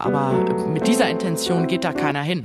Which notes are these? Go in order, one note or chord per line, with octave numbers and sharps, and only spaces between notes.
G3 B3
F#3 A3
A3 C4
F#4
C4 E4
D4 F#4